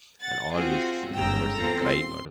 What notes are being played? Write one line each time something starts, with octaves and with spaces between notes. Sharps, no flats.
F#5 A6
C4 F4 F#4 G#4
G1 G#2 C#3 G5 A#5 E6
E2 C4 F4 A4 A#5
C6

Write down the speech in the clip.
And all his remorse and crying out